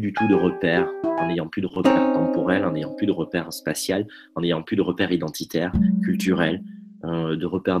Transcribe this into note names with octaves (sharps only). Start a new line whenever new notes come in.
G#5
G4
G4
E4
G#5
C4 C#4 D#4
F#3 G#3